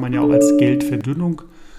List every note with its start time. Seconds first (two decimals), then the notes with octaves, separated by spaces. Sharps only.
0.13 D4
0.23 A4
0.32 C#5
0.42 D4